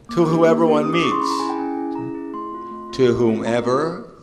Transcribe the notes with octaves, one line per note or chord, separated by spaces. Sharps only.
A#3 D6
D4 G4
A#3
D4 G4
C#4 D#6
D6
E4 G#4 C#6
C6
C#4 B5
A#5
E4 G#4 G#5
G5
C#4 G#5
E4 G#4
C#4 A#5
E4 G#4
A3 C6
C4 F4
A3
C4 F4
A3
C4 F4
A3 A#5
C4 F4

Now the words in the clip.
To whoever one meets. To whomever